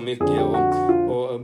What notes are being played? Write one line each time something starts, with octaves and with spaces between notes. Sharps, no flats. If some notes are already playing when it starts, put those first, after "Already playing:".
F2 D3 G#4
G4
F#4
F#4
F4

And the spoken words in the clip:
mycket. Och, och